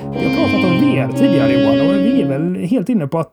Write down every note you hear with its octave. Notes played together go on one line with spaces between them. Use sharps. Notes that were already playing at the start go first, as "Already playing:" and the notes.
Already playing: C#2
A#3 C4
G#2
C3
C3
D#3 C#4
C#2
C#2
D#3
F3